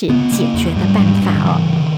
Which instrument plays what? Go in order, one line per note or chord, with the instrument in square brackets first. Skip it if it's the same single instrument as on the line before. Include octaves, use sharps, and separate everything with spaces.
[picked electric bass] C#3 B3
C#3 A#3
E2
G#2 G3
G#2
G#2
D#3
C#3 E3
C#3
D#3